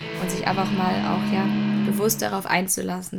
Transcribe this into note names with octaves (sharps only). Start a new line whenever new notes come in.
E3 A3
C#2 D#4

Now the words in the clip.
und sich einfach mal auch ja bewusst darauf einzulassen.